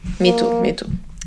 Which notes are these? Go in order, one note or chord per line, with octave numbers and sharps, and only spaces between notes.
A#3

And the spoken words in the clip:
Me too, me too.